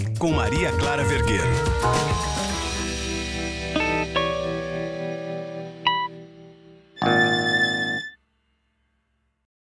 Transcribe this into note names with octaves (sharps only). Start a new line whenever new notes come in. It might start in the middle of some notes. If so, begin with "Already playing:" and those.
A#4
G#3 B3 G#5
D#4 A4
C#5 D5 C#6
B5
G#1 A#2 A6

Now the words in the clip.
Com Maria Clara Vergueiro.